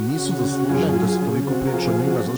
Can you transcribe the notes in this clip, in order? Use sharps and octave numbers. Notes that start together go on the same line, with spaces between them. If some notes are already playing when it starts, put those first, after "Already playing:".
Already playing: F#4
C#3
F#4
C#3
F#2 F4 G#4
F4 G#4
F#3
F4 G#4
C#3
C3 F#4
A#4
F3 F4 G#4
C3 F#4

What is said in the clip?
nisu zaslužili Ne da se toliko priča o njima zato